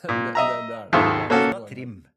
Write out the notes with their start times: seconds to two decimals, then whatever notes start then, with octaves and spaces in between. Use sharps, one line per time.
0.09 A#2
0.35 D#5 E5 A#5
0.93 D#2 G#2 D#3 F4 A4 E5
1.30 A#3 C#4 F#4 A4